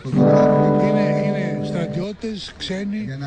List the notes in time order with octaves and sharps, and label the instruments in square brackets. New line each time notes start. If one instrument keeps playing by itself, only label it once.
[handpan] D3 G3 G#3 B3